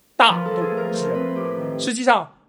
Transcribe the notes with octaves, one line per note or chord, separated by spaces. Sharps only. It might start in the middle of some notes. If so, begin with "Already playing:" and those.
A#4
F3 B4
A4
F3
G#4
A3
A#4
A3 C5
C4 B4
A2 G4
D#3